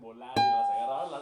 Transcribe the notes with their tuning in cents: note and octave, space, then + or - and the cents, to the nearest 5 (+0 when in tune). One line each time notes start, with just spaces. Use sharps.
G5 +40